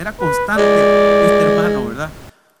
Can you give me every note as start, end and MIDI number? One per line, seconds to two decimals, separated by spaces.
0.20 0.44 71
0.58 1.93 56
0.58 1.74 74